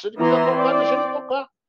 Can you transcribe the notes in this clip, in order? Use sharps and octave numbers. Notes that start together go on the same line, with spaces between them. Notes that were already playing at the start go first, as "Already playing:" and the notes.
E3 B3 E4 A#5 C6
C4 D5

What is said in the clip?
Se ele quiser tocar, deixa ele tocar.